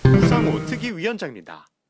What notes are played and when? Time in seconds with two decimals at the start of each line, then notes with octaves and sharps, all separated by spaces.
0.05 C3
0.14 G3
0.22 E3
0.31 D#3